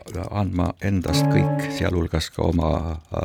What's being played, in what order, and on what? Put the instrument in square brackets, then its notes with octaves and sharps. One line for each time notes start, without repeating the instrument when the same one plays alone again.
[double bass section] D3 C#4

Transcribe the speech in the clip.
andma endast kõik, sealhulgas ka oma